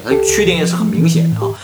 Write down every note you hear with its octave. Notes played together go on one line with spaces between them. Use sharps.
C#2 G4 A4
C#2
F3
F3
A3
E3
E3
A2
G4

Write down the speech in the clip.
它缺点也是很明显的啊。